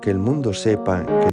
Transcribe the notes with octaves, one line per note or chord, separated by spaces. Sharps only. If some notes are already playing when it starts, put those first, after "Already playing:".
Already playing: A#3
F#3
A#3
D#3 G#3 C#4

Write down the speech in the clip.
que el mundo sepa que